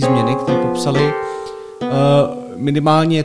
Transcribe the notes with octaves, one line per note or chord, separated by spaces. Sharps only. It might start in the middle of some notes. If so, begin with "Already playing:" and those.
C4 C#4 G#4 C#5
F3 B3 D6
G4 A4 A#4 C6
B3